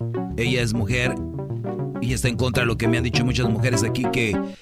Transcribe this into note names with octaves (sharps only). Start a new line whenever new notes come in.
A#2
F#3 C#4 F#4
D2
D3 F#3
G1
G2 D3 G3
A#1
A#2 G3 B3 E4
E2
C#3 G3
A#2
G3 A#3 D4 F#4
C#3
G3 C#4
B1
A#2 G3
F#2
D3 G3
B1
A#2 A#3 E4 G4
E2
D3 F#3 A#3
C#2
B2 G3 A#3
A#2
G3 C#4 E4
B2
F#3 A#3 C#4
A#2
G3 C#4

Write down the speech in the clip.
Ella es mujer y está en contra de lo que me han dicho muchas mujeres aquí que